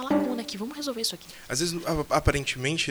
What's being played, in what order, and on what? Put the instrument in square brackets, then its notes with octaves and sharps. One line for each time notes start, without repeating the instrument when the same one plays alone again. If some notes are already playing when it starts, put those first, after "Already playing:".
[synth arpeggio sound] G3 C#4 D4